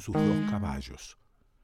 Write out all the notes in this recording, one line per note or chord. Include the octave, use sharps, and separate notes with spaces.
D#3 G#3